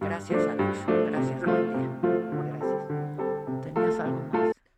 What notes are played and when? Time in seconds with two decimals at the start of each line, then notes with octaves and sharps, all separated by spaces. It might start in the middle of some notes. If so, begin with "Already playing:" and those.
0.01 G2
0.30 F3 A3 D4
0.59 G2
0.88 F3 A3 D4
1.16 C3
1.46 F3 A3 F4
1.74 C3
2.03 F3 A3 F4
2.32 D3
2.61 G3 C4 A4
2.90 D3
3.18 G3 C4 A4
3.47 C3
3.76 A3 F4 A4
4.05 C3
4.33 A3 F4 A4